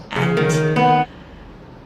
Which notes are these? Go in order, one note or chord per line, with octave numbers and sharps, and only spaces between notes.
C#3
D#3
B3